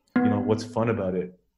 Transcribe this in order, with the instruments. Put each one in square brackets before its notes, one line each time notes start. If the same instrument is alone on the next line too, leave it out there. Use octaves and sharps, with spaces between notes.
[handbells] B3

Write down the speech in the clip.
you know what's fun about it